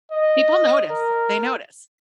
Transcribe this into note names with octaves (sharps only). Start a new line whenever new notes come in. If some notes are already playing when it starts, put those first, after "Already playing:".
D#5
A#4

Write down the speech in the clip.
People notice. They notice.